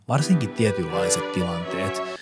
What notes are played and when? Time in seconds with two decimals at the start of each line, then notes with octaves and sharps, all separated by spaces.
0.13 E3 B3 D4 G4 B4
0.50 G4 B4
0.88 D3 G3 D4 B4 D5
1.64 F#3 C#4 C#5 E5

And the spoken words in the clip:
Varsinkin tietynlaiset tilanteet